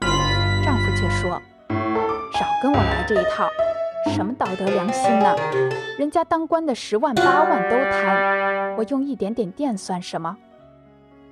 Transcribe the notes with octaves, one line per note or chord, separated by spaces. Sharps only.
G1 F4 B5 B6
A2
A4
D6
G#5
C#2
A6
D#5
E5
G#2
A4
F3
C4
G3
G#4
D#3
C3
A4
G3 F4 F#4 F#5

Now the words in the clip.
丈夫却说：“少跟我来这一套，什么道德良心呢？人家当官的十万八万都贪。”我用一点点电算什么？